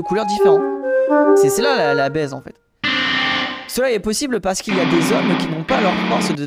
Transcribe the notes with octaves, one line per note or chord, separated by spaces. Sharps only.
G#5
G4
C#4
C5
D4
G4
A#4
C4 D4
D3 F3 F#3 C4 D4
F#3 A3 D#4 E4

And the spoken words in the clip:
couleurs différentes. C'est là la, baise en fait. Cela est possible parce qu'il y a des hommes qui n'ont pas leur force de